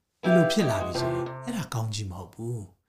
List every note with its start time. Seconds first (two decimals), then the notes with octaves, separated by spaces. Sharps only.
0.23 B3 E4 G4 F5
0.59 D#4 E4 G4 C#5
0.80 G#3 F#4
0.95 A2 C3 E3 F4 G4 C#5
1.26 C3